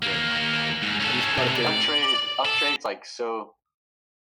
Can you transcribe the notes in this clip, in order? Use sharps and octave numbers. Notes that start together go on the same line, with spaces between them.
D#2 A#3
G#2
C#4 A4
A2 C3
D5
A4